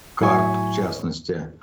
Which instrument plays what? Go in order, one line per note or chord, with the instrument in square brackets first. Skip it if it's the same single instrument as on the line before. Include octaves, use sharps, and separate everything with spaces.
[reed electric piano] A2 F#3 E4 G#5 C#6